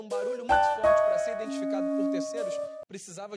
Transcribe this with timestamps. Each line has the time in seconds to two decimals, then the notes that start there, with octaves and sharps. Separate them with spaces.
0.11 B4
0.49 D5 G5 A5 F#6
0.84 D#5 E5 C#6 G#6
1.45 C#4
2.37 D5